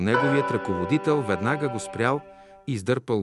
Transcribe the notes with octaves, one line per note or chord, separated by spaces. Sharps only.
G3 C#4 B4 C#5 D5 E6 F#6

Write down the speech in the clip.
неговият ръководител веднага го спрял, издърпал